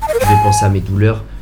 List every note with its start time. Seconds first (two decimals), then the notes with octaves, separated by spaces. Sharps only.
0.02 A5
0.08 D#5
0.14 A#4
0.20 C5
0.26 G#5